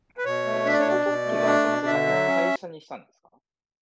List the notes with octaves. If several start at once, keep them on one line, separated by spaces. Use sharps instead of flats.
B4
B2 C#5
A3
D4 E5
D5
C#5
B2 D5
B2
A3
D4
B2
D3 E5
F#3
C#4